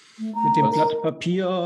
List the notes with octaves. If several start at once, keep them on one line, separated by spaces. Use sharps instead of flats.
A3
A#5
A#4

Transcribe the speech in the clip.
mit dem Was? Blatt Papier